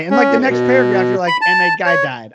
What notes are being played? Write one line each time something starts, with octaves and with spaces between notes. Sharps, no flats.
C#4
B2
B5
A5
C#5